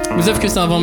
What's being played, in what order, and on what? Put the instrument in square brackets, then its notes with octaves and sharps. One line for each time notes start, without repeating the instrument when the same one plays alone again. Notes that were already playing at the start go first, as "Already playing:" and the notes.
Already playing: [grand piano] D#4 F4
[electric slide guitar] A2